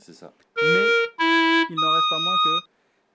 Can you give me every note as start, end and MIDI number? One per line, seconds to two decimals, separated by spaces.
0.57 1.04 70
1.19 1.62 64
1.77 2.58 87